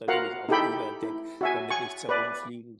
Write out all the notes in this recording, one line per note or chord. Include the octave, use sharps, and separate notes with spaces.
F4 F#4 A#4 F5 F#5
D#4 E4 G4 A4 G5 B5
E4
F#4 E5 G#5
G#5 C#6
B4 D5